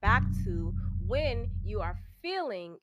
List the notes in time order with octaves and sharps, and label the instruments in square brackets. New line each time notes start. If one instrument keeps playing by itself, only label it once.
[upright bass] E1 F#2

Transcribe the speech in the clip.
back to when you are feeling